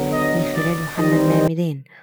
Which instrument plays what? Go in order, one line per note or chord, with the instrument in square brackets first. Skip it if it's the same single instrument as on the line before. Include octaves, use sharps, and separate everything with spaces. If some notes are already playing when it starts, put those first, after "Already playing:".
Already playing: [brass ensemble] D3 F#3 B3
D#5
D5
D#3 G3 C4 D#5